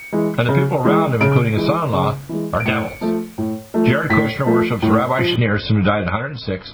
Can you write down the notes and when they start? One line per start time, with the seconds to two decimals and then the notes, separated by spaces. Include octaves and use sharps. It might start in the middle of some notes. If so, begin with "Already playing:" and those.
Already playing: C#7
0.12 E3 G#3
0.49 C#3
0.85 E3 G#3
1.21 C#3 D7
1.57 E3 G#3
1.93 C#3
2.29 E3 G#3
2.60 D7
2.66 A2 C#7
3.01 F3 A3
3.38 A2
3.74 F3 A3
4.10 A2 B6
4.46 F3 A3
4.82 A2
5.18 F3